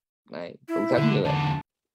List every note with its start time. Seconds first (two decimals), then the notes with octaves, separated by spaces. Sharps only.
0.68 E4
0.98 D3
1.25 E2 D3 A5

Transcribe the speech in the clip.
Này cũng khấn như vậy.